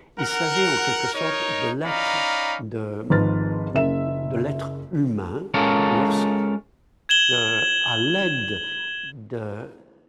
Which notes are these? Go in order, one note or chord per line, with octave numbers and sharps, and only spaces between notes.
A#4 F#5
D#4 A#4 C#5
C#4 D#4 D5 F5 A#5 B5
G#1 G#2 F3 B4 F6 A6
F#1 C#3 A#3 E5 E7
G#3 C#4 F4 A4 A#4
G#6 E7 F#7 G7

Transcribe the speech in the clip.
il s'agit en quelque sorte de l'être de, de l'être humain lorsque à l'aide de